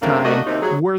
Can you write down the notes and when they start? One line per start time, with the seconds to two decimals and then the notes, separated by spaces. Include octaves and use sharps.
0.02 F#2 C#3 A3 A#3 C4 D4
0.24 A3 A#3 D4 F#4 A#4 D#5
0.46 D#2 C3 D#4
0.62 F#3 G#4